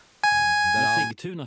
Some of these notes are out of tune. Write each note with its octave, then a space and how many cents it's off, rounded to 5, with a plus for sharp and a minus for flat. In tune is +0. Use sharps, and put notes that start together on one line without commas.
G#5 +0